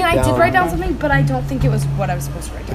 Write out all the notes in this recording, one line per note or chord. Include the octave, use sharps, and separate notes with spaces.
A2
A2
B2
C3
E3
E3
E3
D#3
D3
C#3
C#3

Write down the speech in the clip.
I mean, I did write down something, but I don't think it was what I was supposed to write down.